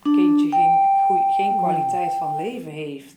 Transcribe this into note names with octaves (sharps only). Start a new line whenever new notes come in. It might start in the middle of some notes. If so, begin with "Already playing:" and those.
D4
G5